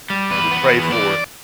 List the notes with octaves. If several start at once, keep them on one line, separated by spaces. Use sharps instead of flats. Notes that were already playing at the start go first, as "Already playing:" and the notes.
G3
E2 B4
B3
E2
E3 D5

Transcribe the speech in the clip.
Uh, we pray for